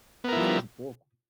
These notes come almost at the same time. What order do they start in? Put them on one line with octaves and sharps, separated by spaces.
B3 A#4 E4 F3 G3